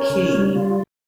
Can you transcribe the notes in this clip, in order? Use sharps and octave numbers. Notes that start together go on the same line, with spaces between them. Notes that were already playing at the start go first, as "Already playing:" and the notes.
Already playing: C#4 A#4 C#5
C#3
G3
F4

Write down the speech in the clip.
key